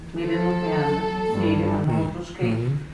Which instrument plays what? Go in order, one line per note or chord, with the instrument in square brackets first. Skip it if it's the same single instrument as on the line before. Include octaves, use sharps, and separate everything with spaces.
[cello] F3 [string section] A4
[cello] F#3
G2 D4